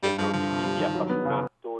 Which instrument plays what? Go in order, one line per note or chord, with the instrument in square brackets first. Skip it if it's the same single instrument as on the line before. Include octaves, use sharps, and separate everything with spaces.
[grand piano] G2 [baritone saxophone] G3
[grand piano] G2 [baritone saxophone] F3
[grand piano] D3 [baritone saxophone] F3
[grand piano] C3
G3
D#3
F#3
B3
C#3